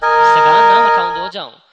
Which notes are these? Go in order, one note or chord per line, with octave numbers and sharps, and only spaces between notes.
A#4 D#5 G#5